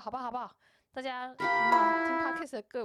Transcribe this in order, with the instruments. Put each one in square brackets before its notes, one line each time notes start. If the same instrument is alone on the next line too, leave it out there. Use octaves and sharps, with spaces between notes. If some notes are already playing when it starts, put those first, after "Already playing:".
[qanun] F4 G4 A#4 [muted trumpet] B5
[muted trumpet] E4 [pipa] B5